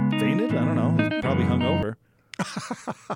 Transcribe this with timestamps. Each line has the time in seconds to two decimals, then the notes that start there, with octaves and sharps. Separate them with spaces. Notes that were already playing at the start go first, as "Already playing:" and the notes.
Already playing: C#3 G#3 B3
0.12 D#4
0.49 A2 E3 B3
0.99 D#4
1.11 D#4
1.23 F#2 C#3 E3 G#3 B3
1.61 D#4